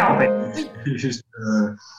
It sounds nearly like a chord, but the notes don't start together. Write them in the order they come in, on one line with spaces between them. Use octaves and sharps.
A#3 G#3 C5